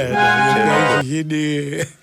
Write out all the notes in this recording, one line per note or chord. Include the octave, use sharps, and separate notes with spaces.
G#3 F5 F#5 G#5 C6
B4 C5 D#5 F5 F#5 A#5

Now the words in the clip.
Ναι, ναι, η οποία Εξαιρετικό. έχει γίνει.